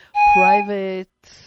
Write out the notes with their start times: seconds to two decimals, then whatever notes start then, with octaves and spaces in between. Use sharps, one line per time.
0.14 G#5